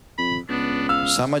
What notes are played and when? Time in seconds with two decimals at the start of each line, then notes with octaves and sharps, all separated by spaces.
0.18 F2 B5
0.49 C#2 B3 D4
0.89 F5 E6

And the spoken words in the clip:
Sama